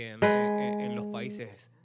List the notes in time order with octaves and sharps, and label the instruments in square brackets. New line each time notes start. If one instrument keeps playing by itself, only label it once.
[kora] G#3 B4